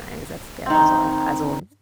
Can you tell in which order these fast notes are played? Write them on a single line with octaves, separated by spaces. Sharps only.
C4 D#3 D#4